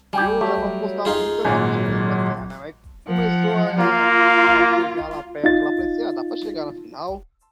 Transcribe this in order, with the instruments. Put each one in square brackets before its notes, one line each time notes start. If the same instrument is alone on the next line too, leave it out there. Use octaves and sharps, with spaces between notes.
[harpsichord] G3 [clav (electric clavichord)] G4 G5 G#5
[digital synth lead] F#3 [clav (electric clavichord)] A3 [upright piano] G4
[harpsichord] D#4 F4 G#4
[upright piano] G#1 A#2 [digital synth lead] F#3 [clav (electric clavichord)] G#5
[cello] F3 F#5
[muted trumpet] A#3 [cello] F4
[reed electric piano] D#4 F4 A6